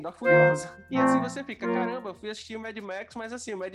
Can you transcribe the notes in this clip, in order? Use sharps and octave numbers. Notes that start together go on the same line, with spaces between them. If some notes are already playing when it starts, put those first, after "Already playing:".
D#3 A#3 F4 C5
A#2 F3 A3 C4
F#3 A#3 F4 A#4